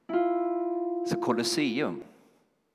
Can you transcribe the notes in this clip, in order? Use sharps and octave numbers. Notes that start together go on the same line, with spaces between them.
E4 F4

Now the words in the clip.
så Colosseum,